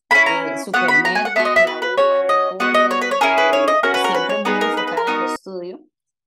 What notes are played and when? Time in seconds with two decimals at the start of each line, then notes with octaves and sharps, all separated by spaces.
0.11 A#3 B5
0.14 C#4 E4
0.26 A#5
0.74 B3 F#4 F#5
0.88 B5
1.05 A#5
1.15 G#5
1.25 F#5
1.36 B3 D#4 E5
1.39 F#4
1.45 D#5
1.56 E5
1.67 B4
1.82 B4
1.98 C#4 F#4 C#5
2.29 D#5
2.60 B3 F#4 F#5
2.74 D#5
2.91 C#5
3.01 B4
3.11 C#5
3.21 C#4 E4 G#4 A#4
3.38 B4
3.53 C#5
3.68 D#5
3.83 C#4 F#4 A#4
3.94 B4
4.04 A#4
4.15 B4
4.29 C#5
4.45 B3 D#4 G#4 B4
4.61 A#4
4.77 B4
4.87 B4
4.97 A#4
5.07 B3 D#4 F#4